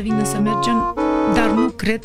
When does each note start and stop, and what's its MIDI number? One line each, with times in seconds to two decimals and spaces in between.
0.09 0.66 49
0.09 0.39 66
0.46 0.90 65
0.97 1.55 61
0.97 1.55 63
0.97 1.55 69
0.97 1.55 71
1.57 1.65 57
1.57 1.67 64
1.57 1.65 83
1.57 1.65 87